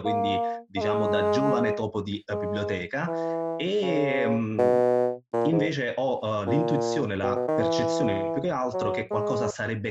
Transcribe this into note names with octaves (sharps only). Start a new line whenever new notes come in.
A#3
A#3
G#3
G#3
E3
C#3
B2
A#2
G#2
A#2
B2
B2
D#3
E3
F#3
G#3